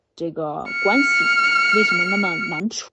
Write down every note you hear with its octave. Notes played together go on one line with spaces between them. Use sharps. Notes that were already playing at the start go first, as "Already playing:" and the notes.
F6 C#7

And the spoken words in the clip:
这个关系为什么那么难处？